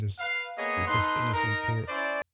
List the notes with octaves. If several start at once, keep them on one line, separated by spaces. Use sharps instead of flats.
B4 F5
A#3 B3 G#4 C#5 D#5
D#4 A4 B4 C6
D#4 A#4
C#4 E4 C5 D5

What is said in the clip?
this this innocent poor